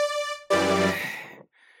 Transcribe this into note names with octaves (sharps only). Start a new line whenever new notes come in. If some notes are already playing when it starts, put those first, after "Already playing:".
Already playing: D5
F#2 E3 G3 D5